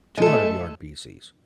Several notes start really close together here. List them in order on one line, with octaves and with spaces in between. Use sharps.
G#3 A4 A3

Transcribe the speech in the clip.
200 yard BCs.